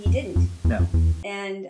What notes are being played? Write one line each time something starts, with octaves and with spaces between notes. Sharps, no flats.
F2
F2
E2
F2
E2